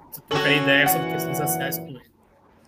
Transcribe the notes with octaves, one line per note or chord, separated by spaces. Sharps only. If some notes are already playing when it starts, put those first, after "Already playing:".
C#4 F#4 A4 F#7
F#2 A#2 E3 F#5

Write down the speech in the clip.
trocaria ideia sobre questões raciais com ele.